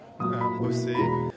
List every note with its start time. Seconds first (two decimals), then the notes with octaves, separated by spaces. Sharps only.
0.20 A#2 F#3 A#3 D#6
0.41 B5
0.59 B2 A#3 E4
0.95 B5
0.98 E2 B2 G#3 A#5
1.09 B5